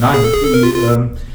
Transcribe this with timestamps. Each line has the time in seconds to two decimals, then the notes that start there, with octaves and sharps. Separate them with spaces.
0.14 G#4
0.24 A4
0.34 G#4
0.45 A4
0.54 A#4
0.63 F4
0.74 F4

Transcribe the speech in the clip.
Nein, die, ähm,